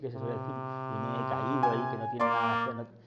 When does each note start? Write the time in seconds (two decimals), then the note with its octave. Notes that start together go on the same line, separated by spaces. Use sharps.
0.14 C3
1.63 G#5
2.20 A#3 D5 C6 D6